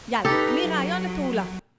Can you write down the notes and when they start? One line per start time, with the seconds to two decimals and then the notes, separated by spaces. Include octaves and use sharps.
0.25 D#4 G4 A4 B4
0.62 F#3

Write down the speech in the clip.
יאללה, מרעיון לפעולה.